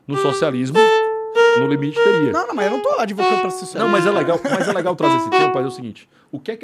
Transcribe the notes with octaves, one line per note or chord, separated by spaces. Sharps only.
G4
A4
A#4
A#4
G#4
F#4
F4
E4
F#4